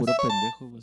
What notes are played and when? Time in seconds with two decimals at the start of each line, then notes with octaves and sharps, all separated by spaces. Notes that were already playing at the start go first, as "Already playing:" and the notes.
0.07 E5
0.18 C#5
0.29 A5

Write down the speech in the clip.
puro pendejo, güey.